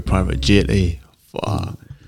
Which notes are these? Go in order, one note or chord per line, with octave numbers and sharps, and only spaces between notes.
C2 C#3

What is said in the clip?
private jet? Eh? Fuck.